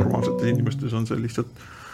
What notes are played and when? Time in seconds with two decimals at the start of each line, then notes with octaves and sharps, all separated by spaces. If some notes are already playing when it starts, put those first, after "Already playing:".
Already playing: F#3 B3 C#5
0.22 B4
0.52 C#3